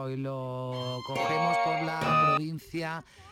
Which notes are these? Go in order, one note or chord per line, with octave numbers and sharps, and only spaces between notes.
C6
A#3 C#5 F5 G5 A#5 C#7
D#2 D5 D#5 G5 D#6 E6